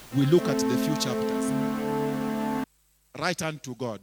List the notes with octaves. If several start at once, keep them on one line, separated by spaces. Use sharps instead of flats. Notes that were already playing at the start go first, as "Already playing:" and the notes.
C4
A3
A3
C4
A3
D3
D3
D3
D3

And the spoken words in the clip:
We look at the few chapters. Right hand to God.